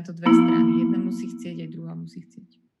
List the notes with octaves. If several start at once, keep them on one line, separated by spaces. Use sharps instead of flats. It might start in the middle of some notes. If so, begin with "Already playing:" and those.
F3 A#3 B3 E4